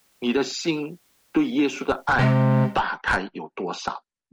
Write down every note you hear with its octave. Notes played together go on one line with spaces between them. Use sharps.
C3 G#3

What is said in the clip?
你的心对耶稣的爱打开有多少，